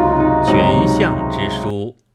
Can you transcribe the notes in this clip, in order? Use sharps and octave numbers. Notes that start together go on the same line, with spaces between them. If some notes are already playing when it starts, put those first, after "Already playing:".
Already playing: C#2 C3 F#3 D#4 F4 F#4
D#4
C#2 C3 F#3 D#4